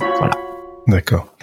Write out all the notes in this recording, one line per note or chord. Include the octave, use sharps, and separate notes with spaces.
F4 F#4 C#5 B5